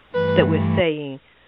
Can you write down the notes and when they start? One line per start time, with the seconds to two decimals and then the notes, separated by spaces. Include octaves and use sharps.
0.13 G2 E3 A3 B4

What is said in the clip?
that we're saying